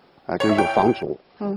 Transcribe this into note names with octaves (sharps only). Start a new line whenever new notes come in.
C#5
E5
G5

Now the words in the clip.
啊，就有房族，嗯。